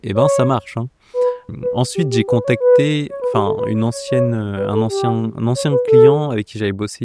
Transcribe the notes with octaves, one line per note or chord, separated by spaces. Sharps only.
C#5
B4
B4
G4
G4
B4
C#5
B4
C#5
B4
G4
A4
B4
C#5
C#5
C#5
B4
A4
G4
C#5
B4
A4